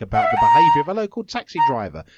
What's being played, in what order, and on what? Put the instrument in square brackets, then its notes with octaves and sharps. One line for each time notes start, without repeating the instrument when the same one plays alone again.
[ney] F#5
E5
F#5
A#5
A#5